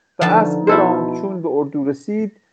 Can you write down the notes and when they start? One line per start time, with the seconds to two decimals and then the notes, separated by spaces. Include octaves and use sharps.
0.21 D3 F3 D#4 B4 A5
0.67 B2 E4 A4 C5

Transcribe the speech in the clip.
و اسب براند چون به اردو رسید